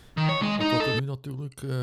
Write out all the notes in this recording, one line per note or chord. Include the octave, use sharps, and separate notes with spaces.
D#3
C#5
G#3
D#4
A4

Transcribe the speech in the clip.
Wat dat er nu natuurlijk,